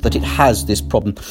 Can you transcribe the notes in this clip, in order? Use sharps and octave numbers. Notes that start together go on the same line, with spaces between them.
D2 C#3